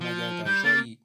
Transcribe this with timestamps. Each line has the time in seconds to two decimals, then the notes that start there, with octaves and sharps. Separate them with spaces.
0.01 F3
0.46 G3 G6
0.64 A#3 A6